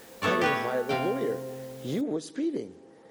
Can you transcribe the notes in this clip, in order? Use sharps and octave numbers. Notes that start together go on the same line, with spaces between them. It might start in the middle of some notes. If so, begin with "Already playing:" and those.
A3 B3 A4 C#5 D5
G4 B4 C#5
C3 F5 G5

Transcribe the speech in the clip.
I didn't hire the lawyer. You were speeding.